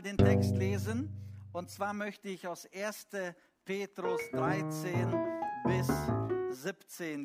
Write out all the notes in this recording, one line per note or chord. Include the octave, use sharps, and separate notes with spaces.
G2 B2
A#4
C#7
C3
D#3
D#1
E4
E4
G#5
F1
D2
A1
F#4